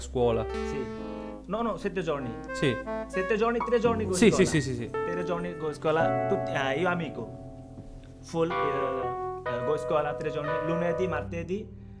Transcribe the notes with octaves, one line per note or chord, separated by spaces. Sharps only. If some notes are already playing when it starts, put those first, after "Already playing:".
G4
A3 A4
G#2
D#3
C5
A3
C#5
C#6
F#2
F#3
E2
A#6
A4
B2 A3 C#4 C#5 E5 F#5
G4 B4 F5 C#6 D6
F#4
B4 D#5
B4 D5 D#5